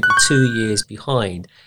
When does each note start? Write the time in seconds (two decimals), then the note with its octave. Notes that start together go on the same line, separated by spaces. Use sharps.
0.03 F#6
0.10 C#6
0.17 G6